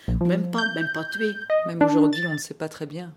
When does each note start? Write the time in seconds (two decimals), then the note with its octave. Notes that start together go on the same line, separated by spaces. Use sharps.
0.08 A#1
0.21 F3
0.58 G6
1.50 D#5
1.81 D4
2.13 A6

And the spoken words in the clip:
Même pas, même pas tué. Même aujourd'hui, on ne sait pas très bien.